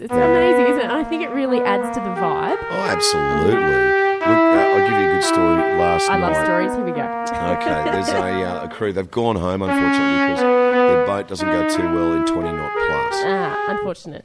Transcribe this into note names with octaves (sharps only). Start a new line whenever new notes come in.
B3
A#3
B3
A#3
G4
A#4
G#4
G4
E4
G4
G4
E4
G4
D#4
B3
A#3
C#4
B3
B3
D#4
E4
G#4
A#4
G4
G#4